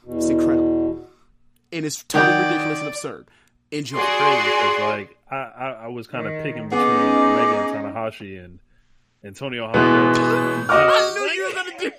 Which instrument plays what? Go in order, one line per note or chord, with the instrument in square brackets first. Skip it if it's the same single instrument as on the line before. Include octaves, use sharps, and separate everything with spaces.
[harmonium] E2 B2
[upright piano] D#3 [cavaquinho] C#5 F#5 G5 [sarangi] D5
[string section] F#4 G#4 D5 C6
[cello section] D#3
[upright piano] B3 [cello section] C#4 D#4 [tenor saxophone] G#4 [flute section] D6
[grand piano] B2 E3 G#3 B3
F#4 D#5 C#6 D6 F6